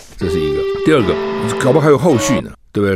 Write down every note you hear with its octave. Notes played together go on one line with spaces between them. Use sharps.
G4
A3 G4
D#4 C#5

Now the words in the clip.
这是一个。第二个，搞不好还有后续呢，对不对？